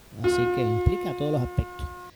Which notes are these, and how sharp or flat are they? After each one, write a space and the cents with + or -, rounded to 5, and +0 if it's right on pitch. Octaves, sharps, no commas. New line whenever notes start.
F4 +40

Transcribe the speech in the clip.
Así que implica todos los aspectos.